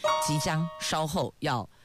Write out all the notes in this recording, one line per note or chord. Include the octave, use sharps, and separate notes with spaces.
D#5 A#5 C#6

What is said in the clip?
即将稍后要。